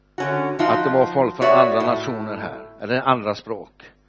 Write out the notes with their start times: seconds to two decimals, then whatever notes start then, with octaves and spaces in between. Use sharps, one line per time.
0.18 D3 C#4 F#4
0.59 F3 D#4 F4 F#4
1.41 B3 F#4 C#5 D5 E5
1.80 A2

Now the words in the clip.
att det var folk från andra nationer här eller andra språk